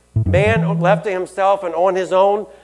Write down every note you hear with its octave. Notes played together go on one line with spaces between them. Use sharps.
A2
F#2
D3
G2
E3